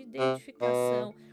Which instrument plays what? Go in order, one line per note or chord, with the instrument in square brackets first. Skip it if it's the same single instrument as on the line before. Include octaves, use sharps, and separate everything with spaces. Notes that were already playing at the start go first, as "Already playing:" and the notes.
[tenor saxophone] C3
B2